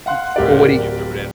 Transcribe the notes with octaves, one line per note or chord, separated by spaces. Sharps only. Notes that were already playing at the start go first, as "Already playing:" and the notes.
F5 F#5 C6 F#6
D1 G4 A#4 D5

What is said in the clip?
He tried. But what he- you remember that?